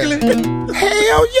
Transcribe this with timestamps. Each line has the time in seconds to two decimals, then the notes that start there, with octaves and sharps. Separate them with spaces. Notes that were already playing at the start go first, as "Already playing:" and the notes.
0.21 A#3
0.27 E3
0.32 A#3
0.38 D#3
0.44 B2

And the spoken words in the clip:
ugly. Hell